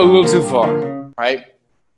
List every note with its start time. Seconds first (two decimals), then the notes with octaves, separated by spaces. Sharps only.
0.02 G2
0.23 D3 F3 A#3
0.42 G2
0.62 D3 F3 A#3
0.82 C#3